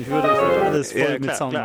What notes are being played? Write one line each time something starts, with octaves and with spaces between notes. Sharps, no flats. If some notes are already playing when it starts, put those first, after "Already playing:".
C4
C#3 D#5
F2 C#5
C5
G3 G4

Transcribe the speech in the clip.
Ich würde, ich würde alles voll Ja, mit klar, Sound klar.